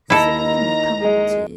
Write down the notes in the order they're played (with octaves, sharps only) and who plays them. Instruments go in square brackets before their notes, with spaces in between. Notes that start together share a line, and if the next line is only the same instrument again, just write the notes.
[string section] D#2 A#5 [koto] E4 A4 [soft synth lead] D#5
[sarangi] G#3